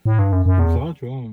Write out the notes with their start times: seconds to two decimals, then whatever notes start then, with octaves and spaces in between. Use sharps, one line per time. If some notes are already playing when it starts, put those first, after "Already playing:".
0.06 A2
0.19 G2
0.32 F#2
0.46 F#2
0.59 E2